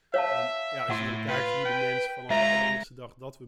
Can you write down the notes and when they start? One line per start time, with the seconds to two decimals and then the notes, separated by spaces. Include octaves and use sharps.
0.14 C#5 E5 F5 A5
0.90 A2 F#5 C6
1.29 F4 B4
1.65 G5
2.30 G#3 F4 E5 A#5